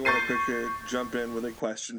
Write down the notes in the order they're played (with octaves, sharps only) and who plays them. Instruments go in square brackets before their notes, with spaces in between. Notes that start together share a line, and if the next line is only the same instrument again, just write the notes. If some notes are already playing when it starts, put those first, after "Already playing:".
[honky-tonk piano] C#6 G6 A6 C7 D#7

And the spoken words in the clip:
want to quick here jump in with a question